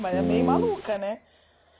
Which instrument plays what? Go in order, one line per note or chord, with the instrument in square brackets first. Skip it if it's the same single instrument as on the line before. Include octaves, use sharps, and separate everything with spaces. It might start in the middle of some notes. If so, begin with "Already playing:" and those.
[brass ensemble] F2